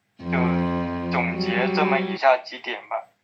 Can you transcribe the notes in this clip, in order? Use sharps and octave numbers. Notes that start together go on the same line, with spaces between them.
F2 F3
F#3 G3